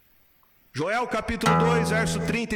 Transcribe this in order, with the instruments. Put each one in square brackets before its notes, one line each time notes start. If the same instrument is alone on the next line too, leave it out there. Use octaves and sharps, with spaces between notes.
[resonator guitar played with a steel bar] E2